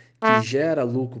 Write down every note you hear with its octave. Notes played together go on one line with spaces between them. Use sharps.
A3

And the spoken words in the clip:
que gera lucro